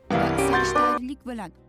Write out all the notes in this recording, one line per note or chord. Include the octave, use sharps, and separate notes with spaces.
C2 G2 E3 B3 E4 A#4 F5
C#4 G4 D7
F#4 F#5 C6 G6 A6
D4 B4